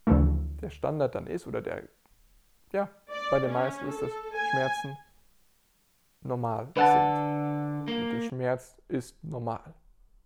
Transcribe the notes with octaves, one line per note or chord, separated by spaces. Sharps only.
D2 C#3 E3 F3 A3
D5
C#4
A4
G#5
D3 A4 B4 F#5 A5
A#3